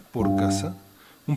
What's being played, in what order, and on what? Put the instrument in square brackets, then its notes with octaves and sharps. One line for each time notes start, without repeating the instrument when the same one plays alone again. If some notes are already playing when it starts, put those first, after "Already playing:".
[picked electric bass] G2